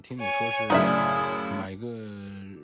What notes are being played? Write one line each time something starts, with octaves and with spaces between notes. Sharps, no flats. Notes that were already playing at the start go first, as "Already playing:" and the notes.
C#5 G#5 C#6
F#2 A2 C#3 D#4 E4 G#4 D5 E5